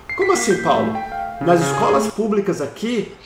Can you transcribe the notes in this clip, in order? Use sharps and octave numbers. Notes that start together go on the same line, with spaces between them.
C7
B6
A#3
G6
A3
G5
F5
C#3
C#3
G#4
A3